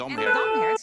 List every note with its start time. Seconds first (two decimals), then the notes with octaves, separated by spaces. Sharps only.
0.18 A4
0.26 B4
0.35 A4